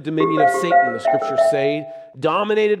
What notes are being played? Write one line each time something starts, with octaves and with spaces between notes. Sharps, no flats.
G4
C5 F5
G4
C5 F5
A#4
E5 G5
A#4
E5 G5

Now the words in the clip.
dominion of Satan, the scriptures say, dominated